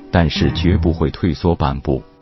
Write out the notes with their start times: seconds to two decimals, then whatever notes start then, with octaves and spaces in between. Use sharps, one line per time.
0.36 G3
0.42 A2
0.49 D#3
0.55 E2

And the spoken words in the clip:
但是绝不会退缩半步。